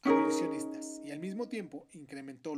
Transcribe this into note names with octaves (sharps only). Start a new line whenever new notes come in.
C#4 D#4 G#4 A#4